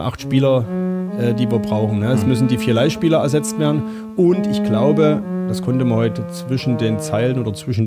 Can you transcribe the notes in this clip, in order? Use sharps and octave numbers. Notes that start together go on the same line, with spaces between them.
C#3
F#3
G#3
A3
A3
G#3
F#3
F3
D#3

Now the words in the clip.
acht Spieler, äh, die wir brauchen. Ne? Es mhm. müssen die vier Leihspieler ersetzt werden. Und ich glaube, das konnte man heute zwischen den Zeilen oder zwischen